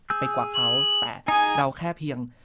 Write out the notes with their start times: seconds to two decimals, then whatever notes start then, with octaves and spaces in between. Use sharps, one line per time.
0.10 G#4 E6 G6
0.54 F#7
1.28 D#4 G#4 G#5 D#6